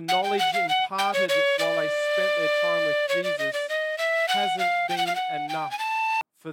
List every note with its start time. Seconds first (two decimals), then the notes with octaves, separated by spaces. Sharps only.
0.08 F#5
0.24 G5
0.39 F#5
0.53 F5
0.69 F#5
0.99 G5
1.14 C#5
1.29 C#5
1.59 D5
3.09 C#5
3.24 D5
3.38 D#5
3.53 D5
3.69 D#5
3.98 E5
4.28 F#5
4.59 F5
4.89 G5
4.98 F#5
5.07 F5
5.16 F#5
5.49 G5
5.71 G#5
5.79 A5